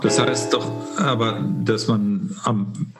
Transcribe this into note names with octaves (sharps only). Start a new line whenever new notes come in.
D4 E4 F#4 G#4 C5 C#5